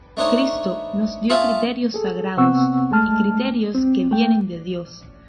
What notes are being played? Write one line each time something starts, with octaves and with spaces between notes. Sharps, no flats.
A3 D4 D#4 C5 C#5
F4 G#4 E5 F5 A5 C#6
G#4 A4
C3 B3 C4 F#5 C#6 E6
G#3 A3 A5 F6
C4
A3 G5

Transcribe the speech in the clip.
Cristo nos dio criterios sagrados y criterios que vienen de Dios,